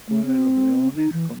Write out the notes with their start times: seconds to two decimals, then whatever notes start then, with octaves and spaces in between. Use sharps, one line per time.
0.08 A3
0.25 C4
0.96 D#4
1.13 E3